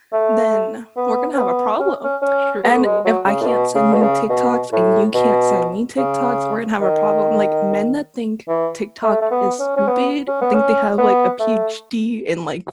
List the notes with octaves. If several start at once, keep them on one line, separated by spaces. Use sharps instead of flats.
A3
B3
C#4
B3
C#4
C#4
C#4
B3
G#3
F#3
C#3
A2
B2
C#3
B2
C#3
B2
A2
B2
C#3
D#3
E3
A3
A3
B3
C#4
C#4
B3
C#4
B3
C#4
B3
A3